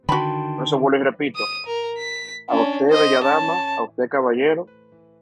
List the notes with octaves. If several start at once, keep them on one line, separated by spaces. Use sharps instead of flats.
D3 D#3 F#4 G5 A5 B5 C6
D#6 D#7
A#4
B6
C#4 D4
C5 D#5
C#4 A5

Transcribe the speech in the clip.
Por eso vuelvo y repito, a usted, bella dama, a usted, caballero,